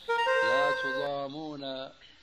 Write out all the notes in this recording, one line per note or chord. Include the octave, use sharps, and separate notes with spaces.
A#4
A#5
C5